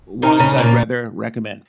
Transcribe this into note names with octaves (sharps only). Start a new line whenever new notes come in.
D#3 D#4
C#3 C#4
A#2 A#3